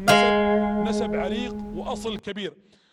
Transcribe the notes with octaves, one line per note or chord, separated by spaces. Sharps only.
G#3 F5